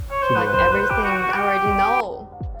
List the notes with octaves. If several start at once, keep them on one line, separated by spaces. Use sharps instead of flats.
C#5
C5
B4
C5
B4
G4
F#4
F#4
G4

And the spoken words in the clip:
Too like boring. everything I already know.